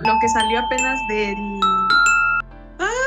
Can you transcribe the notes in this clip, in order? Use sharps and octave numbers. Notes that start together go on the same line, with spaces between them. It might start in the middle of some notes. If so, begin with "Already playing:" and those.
A5
G7
E7
E6
F6
E7